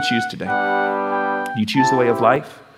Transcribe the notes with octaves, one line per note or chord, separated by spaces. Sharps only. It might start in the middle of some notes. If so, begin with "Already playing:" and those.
Already playing: F#5
G3 B3 D4 G4 F#5
G5
C4 E4 G4 A5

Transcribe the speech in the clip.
choose today? Do you choose the way of life,